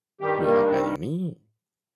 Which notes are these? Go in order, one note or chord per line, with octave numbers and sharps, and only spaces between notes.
G2 D#3 G3 G4
A#3
D4
C4